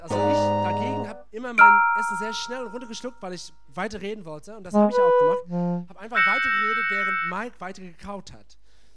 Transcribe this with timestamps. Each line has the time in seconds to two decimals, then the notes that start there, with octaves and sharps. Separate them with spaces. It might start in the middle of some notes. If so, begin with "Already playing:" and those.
0.10 G#2 B3 G4 D5 A#5
1.58 A#5 E6 F6 D7
4.74 G#3
4.91 B4
5.44 F3
6.15 E6 F#6 G6 A#6 C#7 E7